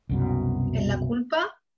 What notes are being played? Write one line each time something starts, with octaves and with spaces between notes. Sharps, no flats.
C2 F#2 B2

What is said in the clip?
Es la culpa